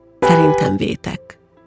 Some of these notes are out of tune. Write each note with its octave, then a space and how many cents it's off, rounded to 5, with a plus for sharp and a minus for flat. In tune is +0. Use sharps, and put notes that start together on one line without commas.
G4 +0 B4 +0 G#5 +0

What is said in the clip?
szerintem vétek.